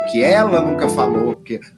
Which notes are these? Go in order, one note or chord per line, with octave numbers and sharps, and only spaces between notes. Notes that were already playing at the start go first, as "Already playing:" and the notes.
Already playing: E5
G#2 F3
F2 D3 F3 E5
B4
G#2 F3 A4
G#4
E3 G#4